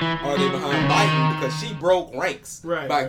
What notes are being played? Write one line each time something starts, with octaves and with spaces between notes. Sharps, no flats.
E3
F#3
D#3
C#3
D#3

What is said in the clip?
are they behind Biden because she broke ranks Right, by right.